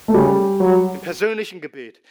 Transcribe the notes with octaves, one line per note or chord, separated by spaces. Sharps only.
A3
C#3 G3
F#3